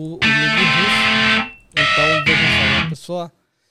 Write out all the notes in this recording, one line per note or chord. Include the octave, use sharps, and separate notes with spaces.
A3
A3 C4
D#5 E5
E3 G#3